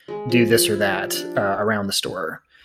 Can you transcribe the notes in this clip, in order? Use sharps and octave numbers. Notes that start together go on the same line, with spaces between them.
G#3
F3
F3
E4
G3
D4
G3